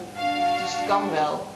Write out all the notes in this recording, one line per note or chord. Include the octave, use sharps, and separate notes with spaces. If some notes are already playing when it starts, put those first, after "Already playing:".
D4 F#4 F5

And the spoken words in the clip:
dus het kan wel.